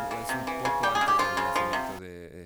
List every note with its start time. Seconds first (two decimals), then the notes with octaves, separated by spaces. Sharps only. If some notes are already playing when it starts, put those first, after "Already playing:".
Already playing: C#3 F5
0.11 E3
0.29 C3
0.47 E3
0.65 C#3
0.83 G3 G5
0.95 G#4
1.01 C#3
1.08 G4
1.19 F3 F4
1.37 C#3
1.56 F3
1.73 C3